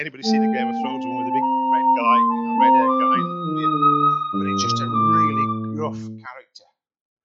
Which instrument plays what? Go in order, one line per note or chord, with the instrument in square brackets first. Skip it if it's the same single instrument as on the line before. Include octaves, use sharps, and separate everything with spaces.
[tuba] A3 [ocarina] G5
[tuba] A#3
[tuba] C4 [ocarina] A5
[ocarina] A#5
[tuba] A#3 [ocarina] C6
[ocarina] A5
[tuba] C4 [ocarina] A#5
[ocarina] C6
D6
[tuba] F3 [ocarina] D#6
[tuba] D#3
D3
[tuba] G2 [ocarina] D#6
[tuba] A#2
[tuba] A2 [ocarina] D6